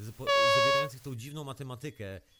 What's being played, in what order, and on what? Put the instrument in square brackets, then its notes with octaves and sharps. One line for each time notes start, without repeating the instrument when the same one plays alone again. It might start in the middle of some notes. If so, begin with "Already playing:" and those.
[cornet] C#5